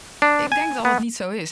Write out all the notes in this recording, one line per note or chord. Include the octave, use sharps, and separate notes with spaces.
D4
G#5
B3